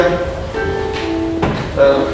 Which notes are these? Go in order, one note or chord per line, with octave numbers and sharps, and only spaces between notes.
G4 A4
E4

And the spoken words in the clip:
E,